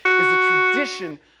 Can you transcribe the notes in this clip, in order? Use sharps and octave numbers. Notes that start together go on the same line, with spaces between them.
F#4